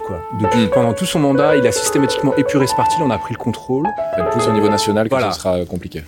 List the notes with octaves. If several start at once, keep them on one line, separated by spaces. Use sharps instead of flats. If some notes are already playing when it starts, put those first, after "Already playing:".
Already playing: A4
A4
B4
C#5
B4
C#5
B4
A4
G#4
A4
B4
A4
B4
C#5
B5
A5
A5
A5
G#5
E5
E5
G#4
A4
G#4
A4
A4